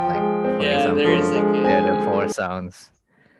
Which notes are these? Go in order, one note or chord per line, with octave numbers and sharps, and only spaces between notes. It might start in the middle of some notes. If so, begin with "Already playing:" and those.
Already playing: F3 G5
G#3
C4
D3
F3
G#3
C4 G#5
D3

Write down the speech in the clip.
Like for Yeah, example, there is like a, there are the four sounds.